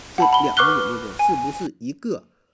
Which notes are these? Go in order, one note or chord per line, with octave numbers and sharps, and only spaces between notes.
F#5 A5 B5
B5 G7
B4 C#6 D6 F6 F#6 G7
G#5